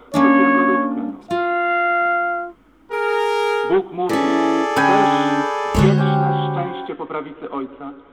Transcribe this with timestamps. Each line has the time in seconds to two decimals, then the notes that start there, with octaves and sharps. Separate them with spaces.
0.14 A#3 C#4 D4 C#5
1.31 F4 F5
2.92 G#4 A#4
4.09 E3 C#4 G#4 A4 D5
4.76 D3 C#4 D4 B4 G5 G#5
5.75 D3 G#3 F#4 C5 C#5
5.98 C#4 G4